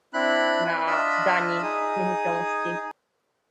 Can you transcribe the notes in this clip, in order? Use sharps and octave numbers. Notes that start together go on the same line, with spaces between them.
C4 D4 E4 B5 F#6
D4 F4 D#5 E5 B5 E6
D#4 G#4 D#6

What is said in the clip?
na dani z nehnuteľnosti.